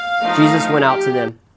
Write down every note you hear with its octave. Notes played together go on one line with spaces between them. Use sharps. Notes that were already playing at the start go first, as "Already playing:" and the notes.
Already playing: F5
F3 A3 D#4
G4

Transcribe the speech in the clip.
Jesus went out to them